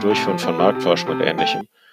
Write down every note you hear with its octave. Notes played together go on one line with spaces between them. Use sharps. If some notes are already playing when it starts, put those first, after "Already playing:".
Already playing: A2
C3 A5
F3
B3
C3
C3
F3
C3
F3
A3 G5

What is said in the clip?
Durchführen von Marktforschung und ähnlichem